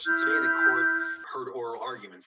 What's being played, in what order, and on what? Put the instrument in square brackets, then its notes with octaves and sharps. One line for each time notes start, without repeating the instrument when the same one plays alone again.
[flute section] E4 F6 G6